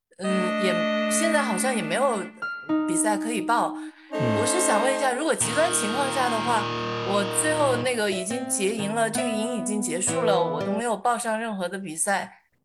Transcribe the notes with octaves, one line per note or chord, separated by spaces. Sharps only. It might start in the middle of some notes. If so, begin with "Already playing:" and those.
A3 D4 D#5
F6
D#4
A3 C#4 D#4 C5
A#2 D#3
E5
C4
D#3
B3 E5
E3 B3 E4
G3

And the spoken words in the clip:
嗯，也现在好像也没有比赛可以报。嗯，我是想问一下，如果极端情况下的话，我最后那个已经结营了，这个营已经结束了，我都没有报上任何的比赛，